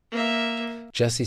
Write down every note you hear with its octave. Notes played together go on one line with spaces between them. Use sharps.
A#3 E5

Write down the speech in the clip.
Jesse